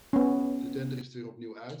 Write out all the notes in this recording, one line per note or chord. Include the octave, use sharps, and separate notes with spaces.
B3 C#4